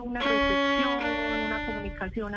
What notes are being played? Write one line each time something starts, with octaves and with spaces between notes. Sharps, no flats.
C#4
D4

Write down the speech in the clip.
una reflexión, una comunicación